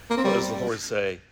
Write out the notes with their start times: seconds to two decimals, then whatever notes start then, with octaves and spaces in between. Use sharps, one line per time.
0.10 A#3
0.17 C4
0.24 G3